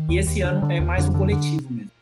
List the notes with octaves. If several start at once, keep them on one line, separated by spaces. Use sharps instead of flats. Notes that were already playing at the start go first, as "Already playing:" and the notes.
Already playing: D#3
D#2
D#2
D3
D3
D#2
F2 D3
D3
D3